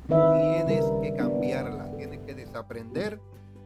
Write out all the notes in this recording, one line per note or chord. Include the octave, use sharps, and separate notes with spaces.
D#3 C4 B4 E5
C#3 G3 A#4
B3 D4
A4